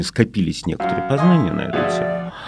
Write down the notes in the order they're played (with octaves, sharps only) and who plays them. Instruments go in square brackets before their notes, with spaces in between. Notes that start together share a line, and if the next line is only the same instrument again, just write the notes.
[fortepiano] F#2 [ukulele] F5
[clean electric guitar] D3 [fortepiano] D#5 G#5 C6 [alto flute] E5
[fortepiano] D2 B2 [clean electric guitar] F3 F5 [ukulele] G#4 E5 [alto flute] D5